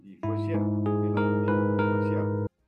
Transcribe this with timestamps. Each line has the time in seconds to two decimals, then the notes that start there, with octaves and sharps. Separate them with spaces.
0.23 G#2 E4
0.54 G#2
0.86 G#2 G#4
1.17 G#2 A#4
1.48 G#2 B4
1.79 G#2 A#4